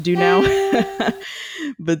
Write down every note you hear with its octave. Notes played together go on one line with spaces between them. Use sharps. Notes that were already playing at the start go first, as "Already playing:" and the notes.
G4